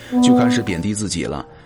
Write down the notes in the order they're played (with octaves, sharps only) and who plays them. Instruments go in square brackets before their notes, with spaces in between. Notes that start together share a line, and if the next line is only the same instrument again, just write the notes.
[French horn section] B3